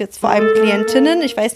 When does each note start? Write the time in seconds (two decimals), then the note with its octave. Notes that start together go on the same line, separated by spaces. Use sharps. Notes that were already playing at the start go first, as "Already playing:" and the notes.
0.22 G#3
0.38 A4
0.54 A3 A4
0.65 A#4
0.76 A4
0.86 A#3
1.18 A#4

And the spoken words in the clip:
jetzt vor allem Klientinnen. Ich weiß